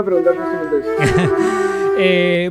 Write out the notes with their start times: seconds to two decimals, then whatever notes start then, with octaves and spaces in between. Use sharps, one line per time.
0.11 F#4
0.23 F#4
0.36 E4
0.84 A4
0.96 G4
1.08 F#4
1.20 G4
1.29 E4
1.38 F#4
1.47 G4